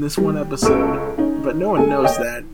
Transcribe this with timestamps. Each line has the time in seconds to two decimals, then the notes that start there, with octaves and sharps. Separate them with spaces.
0.17 G3
0.62 C#2 C#3 A4 C#6 E6 D7
1.18 C#4 D#4
1.77 G#3 A4 G#5
2.03 C#5 D#5 G5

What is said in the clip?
this one episode. But no one knows that.